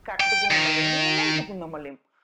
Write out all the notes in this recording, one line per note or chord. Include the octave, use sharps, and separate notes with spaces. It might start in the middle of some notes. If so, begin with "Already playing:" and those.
G5
D#3